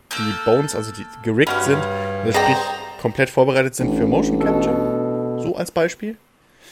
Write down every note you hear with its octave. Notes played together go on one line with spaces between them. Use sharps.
A#3 A4 G6
G2 F#3 C#4 F5 B5
G#4 C5 D5 G5 A#5
A1 D4
B2 A4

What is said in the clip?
die Bones, also die gerickt sind, also sprich komplett vorbereitet sind für Motion Capture, so als Beispiel.